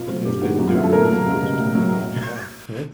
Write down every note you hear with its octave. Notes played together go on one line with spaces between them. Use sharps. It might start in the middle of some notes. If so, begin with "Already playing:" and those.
Already playing: B2 F4
F#3 A3 C4
G2 G4
D#3 G#3 B3 F#4
F#2 F#4
F4
D3 F#3 B3 E4
A4
A2 A#4
F#3 A#3
C#2
B2 G3 B3
A2
F#3 A#3